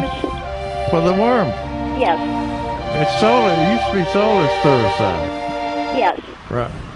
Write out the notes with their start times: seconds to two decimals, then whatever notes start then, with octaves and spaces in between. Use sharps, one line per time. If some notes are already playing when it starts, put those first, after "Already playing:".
Already playing: F4 C5 G5
0.49 G4 D5 F5
1.66 A#3 D4 A#4
2.84 F4 D5 G5
4.02 G4 A#4 D5 G5
5.19 D4 A#4 F5